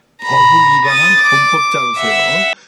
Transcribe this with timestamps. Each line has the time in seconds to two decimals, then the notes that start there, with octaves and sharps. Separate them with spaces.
0.22 A#5 B5
0.86 D#6 A6
1.20 D6
1.97 E5 F#5